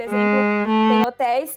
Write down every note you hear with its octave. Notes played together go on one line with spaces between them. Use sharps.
G#3
A3